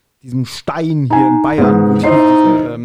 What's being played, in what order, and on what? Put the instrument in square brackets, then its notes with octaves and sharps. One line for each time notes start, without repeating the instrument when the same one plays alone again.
[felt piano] D#4 G#5
G#2 B3
[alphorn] D#4 [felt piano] E4 C5 C7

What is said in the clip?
diesem Stein hier in Bayern, wo die, diese Hm.